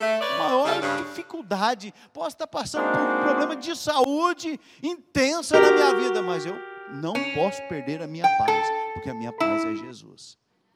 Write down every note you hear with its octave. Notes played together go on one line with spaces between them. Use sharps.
A3
B4 C#5 D5
C#3 G3 F4 A4
G2 C#3
G#3 A#3 C4 D4 D#4 F#4
F#4 G4 A#4 A#5
C#4
G5
A4
E4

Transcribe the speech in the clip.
maior dificuldade, posso estar passando por problema de saúde intensa na minha vida, mas eu não posso perder a minha paz, porque a minha paz é Jesus.